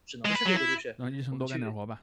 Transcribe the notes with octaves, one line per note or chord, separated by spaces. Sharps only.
G#3
B4
F#3
E4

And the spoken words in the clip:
只能是这个，就是让医生多干点活吧。